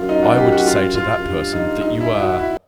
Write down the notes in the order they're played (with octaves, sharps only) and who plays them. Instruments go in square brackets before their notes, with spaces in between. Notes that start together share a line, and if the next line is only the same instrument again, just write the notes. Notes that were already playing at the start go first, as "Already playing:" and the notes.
Already playing: [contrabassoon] F#2 [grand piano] F4
[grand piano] D#4
F#4
G4
F#4
F4
F4
[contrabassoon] F#2
G2
[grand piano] D#4
D#4
E4
F#4
E4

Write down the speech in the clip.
I would say to that person that you are